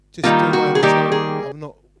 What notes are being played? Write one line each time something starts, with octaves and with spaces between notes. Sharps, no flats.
D#3 G3 A#3 F4
F#4
G#4
D#3 G3 A#3 G4
G#4